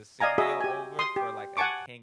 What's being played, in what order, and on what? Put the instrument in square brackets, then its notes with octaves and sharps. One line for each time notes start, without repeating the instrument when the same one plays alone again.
[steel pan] D5 D#5 F5 G#5 A#5
F#4 G#4 D#5 E5 D#6
G4 G#5
C6 D#6
G4
F#5 G#5 A5 C#6 D6